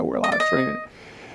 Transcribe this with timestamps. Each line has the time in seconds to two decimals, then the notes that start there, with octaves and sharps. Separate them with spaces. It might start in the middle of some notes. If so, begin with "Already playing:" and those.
0.24 D#5
0.32 D5
0.40 D#5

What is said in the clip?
we're live streaming it."